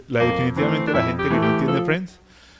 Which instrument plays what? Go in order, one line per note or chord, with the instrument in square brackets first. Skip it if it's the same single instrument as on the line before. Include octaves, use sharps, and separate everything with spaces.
[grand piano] F2 [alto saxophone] A#3
[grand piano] E3 A3 [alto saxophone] C4
[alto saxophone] D4
[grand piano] F2 [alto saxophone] E4
[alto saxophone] G4
[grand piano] E3 A3
[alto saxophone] G4
[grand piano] F3 [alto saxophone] A4